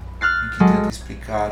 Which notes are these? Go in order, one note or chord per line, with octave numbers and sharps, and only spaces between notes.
F6 F#6 A6 C7
F#3 G#3 A4